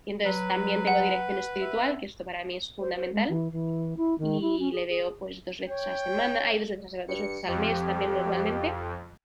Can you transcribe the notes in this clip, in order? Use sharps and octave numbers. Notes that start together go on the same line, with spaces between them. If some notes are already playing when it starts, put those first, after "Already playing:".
F#3 B4
F#5
E5
C5
C5
G#3
E3
E3
E4
D#3
E4
C#4
G#4
G#4
C#5 G5
G2 C#7
F2 G4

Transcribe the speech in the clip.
Y entonces también tengo dirección espiritual, que esto para mí es fundamental y le veo pues dos veces a la semana, hay dos veces, dos veces al mes también normalmente.